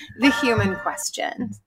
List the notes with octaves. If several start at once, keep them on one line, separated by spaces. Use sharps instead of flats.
D5 A#5 F6 A6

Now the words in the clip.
the human question.